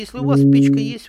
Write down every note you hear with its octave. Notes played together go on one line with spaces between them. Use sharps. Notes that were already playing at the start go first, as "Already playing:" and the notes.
C#3